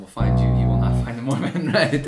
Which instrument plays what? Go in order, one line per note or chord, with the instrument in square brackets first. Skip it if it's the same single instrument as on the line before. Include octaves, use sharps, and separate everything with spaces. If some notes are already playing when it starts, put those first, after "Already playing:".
[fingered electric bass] B1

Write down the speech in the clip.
will find you, you will not find the Mormon, right?